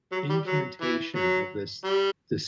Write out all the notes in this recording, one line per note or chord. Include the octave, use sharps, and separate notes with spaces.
F#3
G3
F#3
E3
F#3
G3